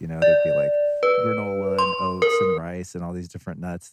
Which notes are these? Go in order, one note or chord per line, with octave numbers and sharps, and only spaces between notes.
D5
B4
C6
A#4